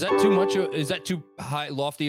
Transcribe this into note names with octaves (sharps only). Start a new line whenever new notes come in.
D4 G4 B4 A5 C#6